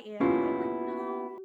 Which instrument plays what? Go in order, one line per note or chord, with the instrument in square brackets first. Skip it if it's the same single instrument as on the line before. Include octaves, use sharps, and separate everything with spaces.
[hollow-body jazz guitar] A#3 B3 C#4 E4 F4 G4